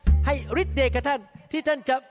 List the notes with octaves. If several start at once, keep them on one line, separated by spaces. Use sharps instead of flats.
D2